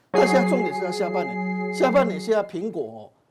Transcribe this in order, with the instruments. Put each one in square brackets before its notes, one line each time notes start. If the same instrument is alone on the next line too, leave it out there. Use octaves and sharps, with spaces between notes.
[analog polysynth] F#3 G#4 C7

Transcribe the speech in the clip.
但现在重点是要下半年，下半年现在苹果哦